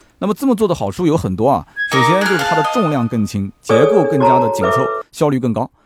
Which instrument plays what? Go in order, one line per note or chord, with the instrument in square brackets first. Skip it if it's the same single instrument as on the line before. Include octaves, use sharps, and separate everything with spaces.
[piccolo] G#6
[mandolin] D#4 A#4 [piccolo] D6
[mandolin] G#4 F6 [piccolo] F#6
[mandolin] F5 A5
[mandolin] D#5 [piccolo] D#6
[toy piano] G#4 A4 C#5 D5 G#5 D#6
D4
F#4 C#5 A5 A#5
A4 B4 E5 D6